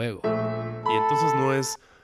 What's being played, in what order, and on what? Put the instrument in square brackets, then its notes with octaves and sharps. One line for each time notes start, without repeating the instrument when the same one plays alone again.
[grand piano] A#1 A3 E5
[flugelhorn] A4 [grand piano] B5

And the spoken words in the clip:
ego. Y entonces no es,